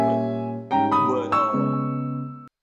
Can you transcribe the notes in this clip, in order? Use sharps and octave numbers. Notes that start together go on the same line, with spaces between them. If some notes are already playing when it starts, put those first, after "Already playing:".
Already playing: A#2 G3 C#4 E5 G#5
G#2 G3 C#4 G5 A#5
B5 D#6
C#6 E6
C#3 G#3 B3